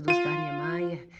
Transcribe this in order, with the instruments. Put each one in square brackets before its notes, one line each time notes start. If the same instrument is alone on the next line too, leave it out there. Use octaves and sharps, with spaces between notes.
[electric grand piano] F4 D#7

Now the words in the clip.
do Oscar Niemeyer.